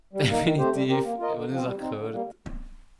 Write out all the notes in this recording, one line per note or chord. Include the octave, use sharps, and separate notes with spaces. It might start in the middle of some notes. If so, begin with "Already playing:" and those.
G3
A#3 D#4
D#3
A3 C4 G4 C5
G3
C4 G4 A#4
A#3
F4 A#4 D#5
D3
F3 C4
G3
C4 D#4
D3
G3 A#3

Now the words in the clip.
definitiv, als ich das gehört